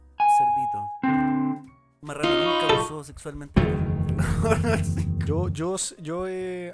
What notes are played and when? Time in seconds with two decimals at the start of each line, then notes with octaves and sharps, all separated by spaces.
0.20 G#5
1.03 D3 C4
2.23 D#4 F4
2.45 B5 C#6 G6
2.70 A4
3.56 F#1 E2 D#3 A3